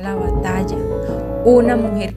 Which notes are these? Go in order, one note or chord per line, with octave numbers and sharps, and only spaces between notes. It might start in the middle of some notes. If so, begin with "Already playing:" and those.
A4
E1 G#4
C#3 A4
D2 G#4
E1 A4
C#4 B4
B1
C#4
A3
E5
G#3 D5
G#3 E5